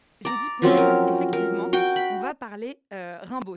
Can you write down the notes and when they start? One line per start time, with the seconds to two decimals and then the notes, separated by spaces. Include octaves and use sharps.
0.25 D5 A#5
0.62 F3 F#3 C4 C#4
0.77 A#4
1.33 A#4
1.73 F#4 G5
1.96 B5